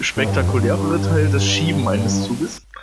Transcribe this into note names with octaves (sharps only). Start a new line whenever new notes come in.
A2
G2
F2
G2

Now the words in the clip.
spektakulärere Teil, das Schieben eines Zuges.